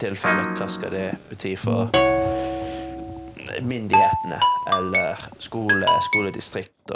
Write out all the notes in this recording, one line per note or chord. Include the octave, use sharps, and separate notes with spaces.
F3 F#3 A#3 C#4 D#4
A2 A#3
C2 E4 C#5 F#5
A5
B5
D6
C#7
G#6
B5
C#7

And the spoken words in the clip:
tilfeller, hva skal det bety for myndighetene eller skole, skoledistrikt?